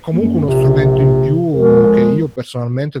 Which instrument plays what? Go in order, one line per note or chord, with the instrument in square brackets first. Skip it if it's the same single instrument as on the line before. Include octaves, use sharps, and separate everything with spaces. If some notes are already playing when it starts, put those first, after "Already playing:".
[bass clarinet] F#2 [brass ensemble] G#3 A#3
[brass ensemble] A#1 [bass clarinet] C3
[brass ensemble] F2 A#4 [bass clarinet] G#3